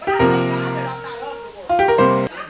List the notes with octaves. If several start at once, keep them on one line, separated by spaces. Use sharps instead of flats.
G4
C3 F3 A#3 A#4
F4
G4
A#4
C3 G3 A#3 C5